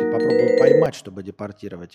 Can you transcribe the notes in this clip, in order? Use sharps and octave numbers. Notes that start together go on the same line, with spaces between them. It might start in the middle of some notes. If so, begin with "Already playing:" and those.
Already playing: F#3 A#3 D#4 F#4 A#4
A#4
B4
C5
B4
A#4
A4